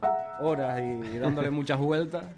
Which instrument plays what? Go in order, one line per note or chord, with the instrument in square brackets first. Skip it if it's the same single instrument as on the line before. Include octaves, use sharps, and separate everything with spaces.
[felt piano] E5 F#5 A#5 E6